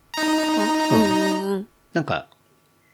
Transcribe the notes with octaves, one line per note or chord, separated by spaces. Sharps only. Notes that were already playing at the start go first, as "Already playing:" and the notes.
D#4 A#5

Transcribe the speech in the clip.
う。あうんうんうん。なんか、